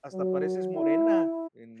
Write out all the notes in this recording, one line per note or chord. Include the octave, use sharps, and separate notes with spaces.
F#3
E4